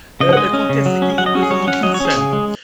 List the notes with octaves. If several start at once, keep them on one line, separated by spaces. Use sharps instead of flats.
C#3 D#5
F#5
G#3 D#5
C#4
C#3
F#3
C#4
F#3 F#5
D#5
C#4 F#4
G#4
F#3 C#5
C#4 F#5
F#3 D#5
C#5
C#4 G#4
C#3
G#3